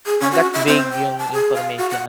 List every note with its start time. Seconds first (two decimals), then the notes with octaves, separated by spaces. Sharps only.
0.06 G#4
0.20 C#4
0.32 F#4
0.54 E5
0.68 C4
0.91 G5
1.18 A5
1.33 G#4
1.54 F5
1.78 F#4
1.90 F#5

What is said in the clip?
hangga't vague yung information